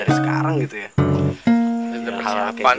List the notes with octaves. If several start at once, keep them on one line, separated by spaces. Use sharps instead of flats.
C#3 D#4 F#5
C#2 F#2 D3
A#3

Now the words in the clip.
dari sekarang gitu ya. Ya, hal persiapan